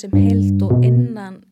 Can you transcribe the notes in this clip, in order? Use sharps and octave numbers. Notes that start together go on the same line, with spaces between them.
G2
B2